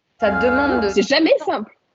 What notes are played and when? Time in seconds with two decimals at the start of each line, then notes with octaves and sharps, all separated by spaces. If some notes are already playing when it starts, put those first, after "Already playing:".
0.21 C2 F2 F5 G#5 F6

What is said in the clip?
Ça demande. C'est jamais simple.